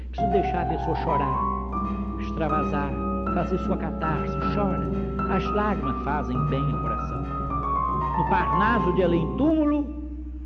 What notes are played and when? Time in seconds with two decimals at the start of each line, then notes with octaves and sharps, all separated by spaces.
0.18 E2 C3 E3 A3 F5
0.31 F#5
0.44 F#5
0.56 E2 C3 E3 A3 G5
0.70 G#5
0.82 A5
0.95 B2 G3 A#3 C#4 A#5
1.08 B5
1.21 C6
1.34 B2 G3 A#3 C#4 C#6
1.72 G2 E3 G#3 D6
2.11 G2 E3 G#3
2.49 G2 E3 G3 A#3 C#4 D#6
2.88 G2 E3 G3 A#3 C#4
3.26 G#2 F3 A3 C#4 E6
3.65 G#2 F3 A3 C#4
4.03 F#2 D3 G3 A#3 C#4 E6
4.42 F#2 D3 G3 A#3 C#4 E6
4.80 E2 B2 G3
5.19 E2 B2 G3 E6
5.32 E6
5.45 D#6
5.58 B2 G3 A#3 D#6
5.83 D6
5.96 B2 G3 A#3
6.34 D2 D3 F#3 A#3 C#4 D#6
6.54 D#6
6.73 D2 D3 F#3 A#3 C#4 D#6
6.86 D#6
6.99 E6
7.11 C#2 C#3 F#3
7.31 D#6
7.50 C#2 C#3 F#3 D6
7.63 C#6
7.76 C6
7.88 F#2 D3 F#3 A3 C6
8.01 A#5
8.14 A5
8.27 F#2 D3 F#3 A3 A5
8.40 C#6
8.53 C6
8.65 C#2 B2 G3 C4
9.04 C#2 B2 G3 C4